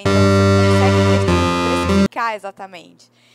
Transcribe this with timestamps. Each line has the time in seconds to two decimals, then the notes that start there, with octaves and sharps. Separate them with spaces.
0.05 G2 G3
1.28 F2 F3
1.89 G3